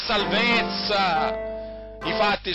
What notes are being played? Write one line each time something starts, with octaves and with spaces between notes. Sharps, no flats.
G2 F3 B3 A#4
F4 A4 D5 F5
D#4
A3
A3 B3 C4 G4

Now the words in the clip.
salvezza. I fatti